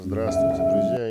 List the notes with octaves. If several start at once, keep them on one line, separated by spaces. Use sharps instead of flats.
F#2
E5
C#3
E5
F#3